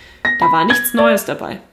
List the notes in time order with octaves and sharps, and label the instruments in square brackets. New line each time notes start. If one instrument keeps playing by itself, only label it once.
[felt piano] A#6
B5
G#6
D5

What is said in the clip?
da war nichts Neues dabei.